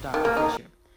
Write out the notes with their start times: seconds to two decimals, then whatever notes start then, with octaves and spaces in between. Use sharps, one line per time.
0.14 D#3
0.25 A#3
0.37 D#4